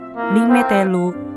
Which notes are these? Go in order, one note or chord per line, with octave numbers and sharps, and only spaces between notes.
A#3
C4